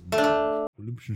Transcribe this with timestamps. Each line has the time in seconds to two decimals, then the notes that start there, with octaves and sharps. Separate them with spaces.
0.12 A3
0.18 D4
0.24 A3